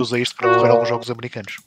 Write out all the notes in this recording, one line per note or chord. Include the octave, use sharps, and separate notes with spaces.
A#2 F#4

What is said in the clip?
usei isto para correr alguns jogos americanos.